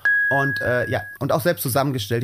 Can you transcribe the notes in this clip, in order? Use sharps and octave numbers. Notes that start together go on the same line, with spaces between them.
G#6